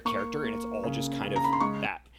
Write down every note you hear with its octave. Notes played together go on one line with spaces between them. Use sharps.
A#3 C#6
A#3
C#3
C#3
A#5
B5
C6
G#3 C#6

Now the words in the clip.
character and it's all just kind of that.